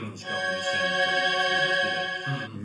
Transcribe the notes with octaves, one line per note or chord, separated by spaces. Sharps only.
F#4 C#5 G6 G#6